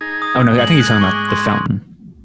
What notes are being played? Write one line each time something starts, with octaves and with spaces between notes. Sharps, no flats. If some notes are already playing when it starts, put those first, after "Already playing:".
D#4 G#4
D#6
G#2 G#3 F#7
F#6 G#6
C#6 D6 F#6
C6